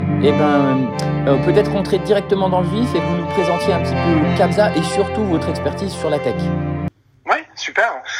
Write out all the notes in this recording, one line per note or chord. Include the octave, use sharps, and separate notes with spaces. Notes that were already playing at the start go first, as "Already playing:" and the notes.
Already playing: G2 D3 F3
A4 D5
D2 D3 F3 G4 C5
A4 D5
G4 C5
F2 D3 F3
A4 D5
A4 D5
F2 C3 F3
G4 C5
F4 A4
G4 C5
F2 C3 F3
A4 D5
G4 C5
F2 D3 F3